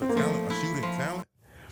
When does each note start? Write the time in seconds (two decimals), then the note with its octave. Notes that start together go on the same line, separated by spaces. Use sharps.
0.02 C4
0.09 A#3
0.16 F3 A3
0.50 E4
0.83 F3